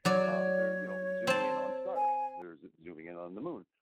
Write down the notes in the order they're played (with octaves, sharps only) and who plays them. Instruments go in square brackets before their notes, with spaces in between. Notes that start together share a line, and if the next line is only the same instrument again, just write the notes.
[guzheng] F#3 D5 [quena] C#5
[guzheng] C4 A5
[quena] G#5